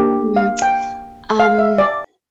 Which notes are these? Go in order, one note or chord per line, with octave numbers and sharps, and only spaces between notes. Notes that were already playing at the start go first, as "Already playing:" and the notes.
Already playing: A#3 D4 G4
F5
G5
F5
E5
D5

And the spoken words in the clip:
Hm. Ähm,